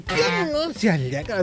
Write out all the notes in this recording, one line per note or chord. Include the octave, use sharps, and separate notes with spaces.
F#3
D#3
G3
F3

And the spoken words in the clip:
¿Quién no se alegra?